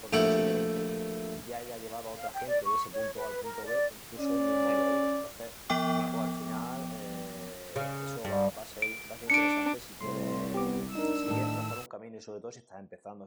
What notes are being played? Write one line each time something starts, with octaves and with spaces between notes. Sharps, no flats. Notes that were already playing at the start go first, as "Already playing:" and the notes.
A#1 A3 E4 G4 F#5
F5
G5
D5
C#6
C#5
B4
A#4
D5
C#4 D5
F3 B3 G5 D6
C#3
G2
D7
D4 C#7 D7
C2 A2 C6
B3 G4 D6
D4 D#4 A#4 E6
A2 D#3